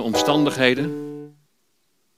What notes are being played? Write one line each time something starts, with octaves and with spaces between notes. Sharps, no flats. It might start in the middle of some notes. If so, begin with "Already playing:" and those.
D#4 G4 B4 C#5 F#5 G#5
D3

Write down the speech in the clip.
omstandigheden.